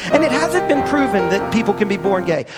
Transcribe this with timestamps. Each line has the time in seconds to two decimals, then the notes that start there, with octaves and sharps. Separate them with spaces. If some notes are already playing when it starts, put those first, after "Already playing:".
0.10 C2 C3 D#3 D#5
0.33 A#4
0.54 G4
0.75 F1 F2 D#3 C4 G4
0.97 G4
1.19 A#4
1.39 F2 C3 F3 A#3
2.04 G2 F3 C4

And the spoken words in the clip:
And it hasn't been proven that people can be born gay.